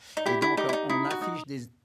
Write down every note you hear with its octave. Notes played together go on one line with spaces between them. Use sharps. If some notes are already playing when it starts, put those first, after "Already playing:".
D#4
E4 G4
E4
D#4 G4
E4
D#4
D#4 E4
F#4
D#4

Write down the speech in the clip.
Et donc, on affiche des